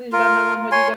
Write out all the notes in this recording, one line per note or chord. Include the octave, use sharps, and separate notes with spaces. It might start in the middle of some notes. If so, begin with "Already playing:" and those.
F4 A#4
C#5 G#5 C6